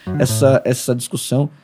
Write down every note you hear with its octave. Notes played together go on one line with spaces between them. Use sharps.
F#2
D3
F2
A2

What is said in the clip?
essa, essa discussão.